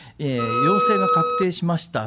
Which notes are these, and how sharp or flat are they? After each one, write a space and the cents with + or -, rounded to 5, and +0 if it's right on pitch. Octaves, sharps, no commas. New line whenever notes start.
B4 -25 D#6 +45